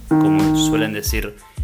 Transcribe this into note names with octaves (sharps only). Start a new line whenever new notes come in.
D#3